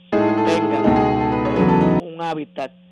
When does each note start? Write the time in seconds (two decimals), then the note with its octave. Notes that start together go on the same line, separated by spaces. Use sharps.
0.12 A2 G#3 D#4 G#4
0.20 A4
0.29 G#4
0.38 A4
0.46 G#4
0.54 A4
0.62 G#4
0.70 A4
0.79 G#4
0.84 C#2 B2 G#3 D#4 A4
0.96 G#4
1.20 A4
1.32 B4
1.45 C#5
1.56 E2 C#3 F#3 B4
1.68 A4
1.81 D#4